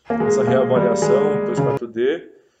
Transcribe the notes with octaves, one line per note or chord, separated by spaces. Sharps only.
A#3
G#3
A#3
G3
G#3
C#3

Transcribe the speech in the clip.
essa reavaliação do 2,4-D,